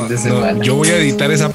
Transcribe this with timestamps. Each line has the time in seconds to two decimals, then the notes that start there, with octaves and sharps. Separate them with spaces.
0.17 G#3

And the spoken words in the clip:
fin de semana. No, yo voy a editar esa